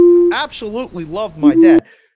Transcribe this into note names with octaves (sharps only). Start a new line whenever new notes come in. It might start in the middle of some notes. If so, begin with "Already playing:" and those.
Already playing: F4
D4
E4